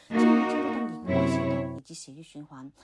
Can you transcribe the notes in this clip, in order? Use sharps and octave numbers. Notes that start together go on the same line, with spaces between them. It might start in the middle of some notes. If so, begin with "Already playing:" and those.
A#3 D#4 F#4
F#2 C3 E4 C#5